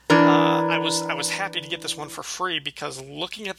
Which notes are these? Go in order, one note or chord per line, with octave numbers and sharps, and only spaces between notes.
E3 D4 A#4